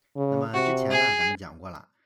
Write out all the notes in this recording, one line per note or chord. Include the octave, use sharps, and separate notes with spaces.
C#3
C3 F#4
G#4